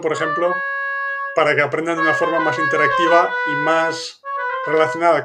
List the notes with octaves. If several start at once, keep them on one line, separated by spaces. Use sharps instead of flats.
C#5
D5
C#5
C#5
C5
C5
B4
C#5
C#5
C5
B4
B4
C#5
B4
C5
B4
B4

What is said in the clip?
por ejemplo, para que aprendan de una forma más interactiva y más relacionada